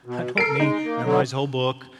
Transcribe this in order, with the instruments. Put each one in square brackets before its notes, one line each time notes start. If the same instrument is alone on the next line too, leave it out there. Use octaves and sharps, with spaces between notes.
[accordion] B2
[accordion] A4 A#4 [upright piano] C7 D7
[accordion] G#3 [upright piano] D#4
[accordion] A#3
D3 F#3